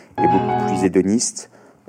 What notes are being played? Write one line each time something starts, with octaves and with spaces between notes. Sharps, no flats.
B2 G#5
G#3
F#5
G#3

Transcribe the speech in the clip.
est beaucoup plus hédoniste,